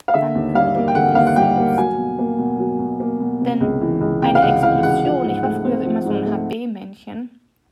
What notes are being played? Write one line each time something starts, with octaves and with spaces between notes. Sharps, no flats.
F5
D3 E5
D#2
G3 F5
A#3
G5
D3 F#5
D#2 F5
F#5
G3 G5
A#3
F#3 G#5
B2
A#3
B2
F#3
B2
A#3
B2
C3
C#2
E3
C#2
C3 G5
F5
C#2 F#5
E3 F5
C#2 F#5
F3
G#2
A3
C4
F3
G#2
A3